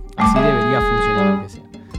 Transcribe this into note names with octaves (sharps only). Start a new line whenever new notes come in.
G3 A3 D6
G#4 E5
G3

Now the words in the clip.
Así debería funcionar aunque sea.